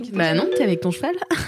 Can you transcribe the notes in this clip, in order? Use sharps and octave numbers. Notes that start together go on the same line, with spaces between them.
E4
D5
F#4
B4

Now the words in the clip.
l'équitation Bah non, t'es avec ton cheval.